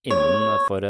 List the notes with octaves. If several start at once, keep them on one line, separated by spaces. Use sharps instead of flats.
C#5